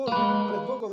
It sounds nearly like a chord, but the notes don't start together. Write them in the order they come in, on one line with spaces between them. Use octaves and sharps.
A#3 B4 G#3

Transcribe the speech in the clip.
on pred Bogom